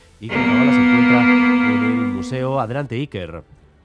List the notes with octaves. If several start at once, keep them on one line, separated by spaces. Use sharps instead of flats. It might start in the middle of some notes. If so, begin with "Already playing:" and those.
A#3 B3